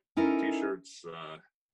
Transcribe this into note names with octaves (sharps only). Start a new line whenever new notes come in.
C#4 D#4 E4 A4 A#4